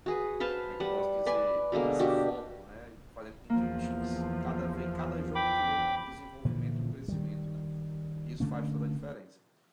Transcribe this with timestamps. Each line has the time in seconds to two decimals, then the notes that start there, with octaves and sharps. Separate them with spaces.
0.06 F#4 G#4 B4
0.40 B4 C5 F5 A5
0.80 G3 F#5
1.26 B4 D5 G#5
1.72 B2 D3 G#3 A#3
1.99 D4 F#4 G4
3.50 E2 F3 A#3
5.35 G5 B5 D6
6.45 A#2 D3 E3 F3
7.08 D#3 G3
8.40 D3 A3 A#3 C#4